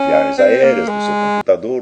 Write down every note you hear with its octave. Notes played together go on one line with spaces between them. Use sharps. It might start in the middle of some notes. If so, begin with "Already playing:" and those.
Already playing: C#4
C4
A#3
G#3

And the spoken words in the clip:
viagens aéreas, do seu computador,